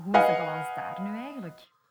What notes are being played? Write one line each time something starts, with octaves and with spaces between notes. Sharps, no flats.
B4 D#5 F5 F#5 G#5